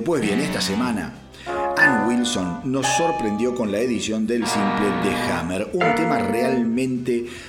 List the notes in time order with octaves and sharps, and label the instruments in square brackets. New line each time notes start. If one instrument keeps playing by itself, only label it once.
[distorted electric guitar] F#2
[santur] G#3 C#4 F4
[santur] B3 D4 [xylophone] A6
[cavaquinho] D5 D#5 G#5
[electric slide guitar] B2 A#3
[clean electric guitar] A#3 B3 A4 F5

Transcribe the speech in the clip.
Pues bien, esta semana Ann Wilson nos sorprendió con la edición del simple The Hammer, un tema realmente